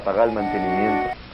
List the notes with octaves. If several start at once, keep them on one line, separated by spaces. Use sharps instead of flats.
A#5
G#5
D4 D#5 F#5
F#4
D4